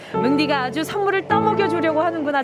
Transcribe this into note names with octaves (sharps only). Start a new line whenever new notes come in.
F#2 C#3 F#3 A4
A2 E3 A3 A4
A4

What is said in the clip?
뭉디가 아주 선물을 떠먹여 주려고 하는구나.